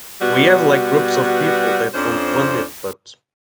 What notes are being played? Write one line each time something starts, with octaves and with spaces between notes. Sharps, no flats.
B2 G3 B3 F#4
F2 F3 C#4 D4 C5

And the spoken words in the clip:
We have like groups of people that don't want it, but